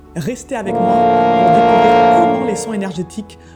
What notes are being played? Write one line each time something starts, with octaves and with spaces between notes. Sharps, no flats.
A2 D3 F3 A3 A#3